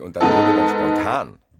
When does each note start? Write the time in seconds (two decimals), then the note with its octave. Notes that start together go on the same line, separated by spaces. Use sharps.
0.21 G#2 B3 D#4 A4